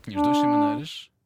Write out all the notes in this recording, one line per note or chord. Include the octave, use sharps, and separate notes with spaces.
D4